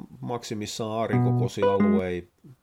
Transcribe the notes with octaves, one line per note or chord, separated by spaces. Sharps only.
B2
B4
G#3